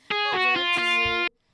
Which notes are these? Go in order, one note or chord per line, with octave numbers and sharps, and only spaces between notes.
G#4
F#4
F4
F4